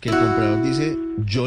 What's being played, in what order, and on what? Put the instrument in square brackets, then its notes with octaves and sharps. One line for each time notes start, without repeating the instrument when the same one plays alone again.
[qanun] E4 F#4